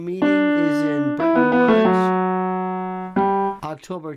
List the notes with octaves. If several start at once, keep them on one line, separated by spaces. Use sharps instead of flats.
D4
E4
B3
B3
A3
F#3
G3